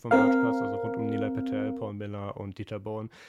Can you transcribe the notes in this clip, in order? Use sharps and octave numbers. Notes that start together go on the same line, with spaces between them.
C4 A#4 F5